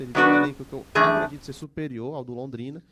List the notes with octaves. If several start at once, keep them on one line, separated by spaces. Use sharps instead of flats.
F#3 B3 D4 F#4 B4
F#2 E3 A3 D4 G#4